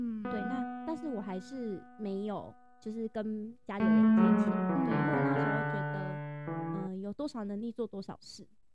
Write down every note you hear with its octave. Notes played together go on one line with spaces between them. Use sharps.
B3
A3
A3
F#3
G#3
F#3
E3
D3
C#3
D3
E3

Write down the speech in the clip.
嗯，对，那但是我还是没有，就是跟家里的人借钱。嗯、对，因为我那时候觉得，嗯、呃，有多少能力做多少事。